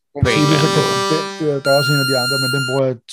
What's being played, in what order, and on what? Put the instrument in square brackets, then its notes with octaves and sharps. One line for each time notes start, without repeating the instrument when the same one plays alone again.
[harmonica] G3
F6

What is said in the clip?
på en eller anden måde. Den, der, der er også en af de andre, men den bruger jeg